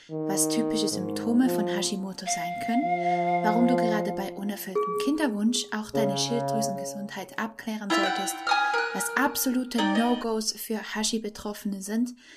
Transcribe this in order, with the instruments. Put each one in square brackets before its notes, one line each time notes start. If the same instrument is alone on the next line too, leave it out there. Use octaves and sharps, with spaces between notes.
[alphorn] D#3
G#2
F3
[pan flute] F5
[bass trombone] F3
[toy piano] G#4
[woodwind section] C#3
[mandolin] E4 F4 E5 F5
F#5 G5
G#5 D#6 F6
A#4 F#6
D#4 D5 G5
D#5